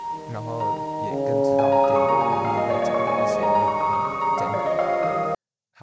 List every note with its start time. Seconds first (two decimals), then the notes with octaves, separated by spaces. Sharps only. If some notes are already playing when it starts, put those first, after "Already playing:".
Already playing: A#5
0.11 D#3
0.60 A#5
1.10 C#3
1.59 G#5
1.72 A#5
1.84 D#6
1.96 C#6
2.08 A#2 A#5
2.21 G#5
2.33 G#5
2.45 F5
2.57 D#5
2.70 C#5
2.82 C#5
2.94 C#6
3.07 G#2 G#5
3.18 D#5
3.31 D#5
3.43 A#5
3.55 A#5
3.68 C#6
3.80 D#6
3.93 D#6
4.04 C#3 C#6
4.21 A#5
4.38 F5
4.54 F3 C#5
4.66 D#5
4.79 F5
5.03 D#3 D#6